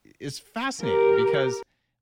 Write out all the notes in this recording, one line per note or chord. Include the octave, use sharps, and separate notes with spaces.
G4 A#4